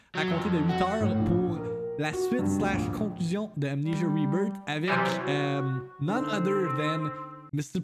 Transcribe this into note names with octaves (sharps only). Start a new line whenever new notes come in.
F#3
F2
F#4
A2
A#1
A#4
F#4
G2
D2
A#1
G3
C3 E3 F#3 G3
F#4
D3 C4 D4 D#4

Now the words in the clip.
à compter de 8h pour la suite slash conclusion de Amnesia Rebirth avec none other than Mr.